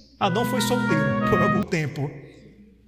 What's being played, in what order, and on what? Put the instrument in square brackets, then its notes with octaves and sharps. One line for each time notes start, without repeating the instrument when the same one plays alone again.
[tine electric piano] B2 [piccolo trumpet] B4
[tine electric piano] G#3 B3
[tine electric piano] B2 [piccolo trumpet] A#4
[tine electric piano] G#3 B3
[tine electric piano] B2 [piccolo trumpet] C#5
[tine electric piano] G#3 B3
[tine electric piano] B2 [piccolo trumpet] D#5
[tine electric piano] G#3 B3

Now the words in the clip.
Adão foi solteiro por algum tempo.